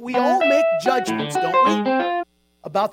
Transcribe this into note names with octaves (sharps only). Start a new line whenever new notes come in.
B3
E5
F#4
A2
D3
F#4
C5
G#3
C4
F4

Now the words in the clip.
we all make judgments, don't we, about